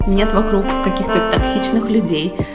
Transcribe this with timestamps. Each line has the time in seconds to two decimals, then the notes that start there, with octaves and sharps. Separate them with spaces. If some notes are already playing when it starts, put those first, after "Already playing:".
0.16 A3
0.62 C4
1.09 A3
1.40 C4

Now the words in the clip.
Нет вокруг каких-то токсичных людей,